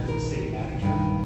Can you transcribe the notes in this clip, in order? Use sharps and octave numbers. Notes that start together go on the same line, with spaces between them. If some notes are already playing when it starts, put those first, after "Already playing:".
Already playing: G2 D#3
A#4
G2 D#3